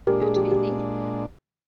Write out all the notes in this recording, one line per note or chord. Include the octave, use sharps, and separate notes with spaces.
A#2 G#3 D4 G4 A#4
G#4
G4
G4